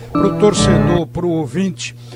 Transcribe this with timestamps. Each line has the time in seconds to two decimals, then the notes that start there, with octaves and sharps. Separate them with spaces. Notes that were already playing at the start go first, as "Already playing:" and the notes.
0.15 E3 D4 D6 E6
0.56 A1 D3 G#3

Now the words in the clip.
para o torcedor, para o ouvinte,